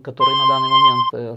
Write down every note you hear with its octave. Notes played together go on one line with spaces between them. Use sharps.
C6